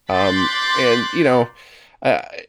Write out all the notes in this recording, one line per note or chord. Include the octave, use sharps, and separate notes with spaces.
C6 D6 F#6 G6 A6 B6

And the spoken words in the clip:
Um, and you know, uh,